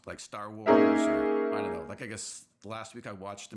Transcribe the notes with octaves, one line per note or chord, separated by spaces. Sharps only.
A#3 C#4 D#4 G#4 A#4 E5